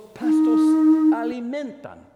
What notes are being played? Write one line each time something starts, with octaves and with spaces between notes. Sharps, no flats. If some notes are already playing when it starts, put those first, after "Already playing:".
D#4